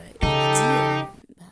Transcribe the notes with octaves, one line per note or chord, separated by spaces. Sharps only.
C#3 D#4 G4 A4